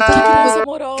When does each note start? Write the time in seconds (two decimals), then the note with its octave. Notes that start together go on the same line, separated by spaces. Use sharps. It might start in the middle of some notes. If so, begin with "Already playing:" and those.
Already playing: A3
0.08 G4
0.24 A4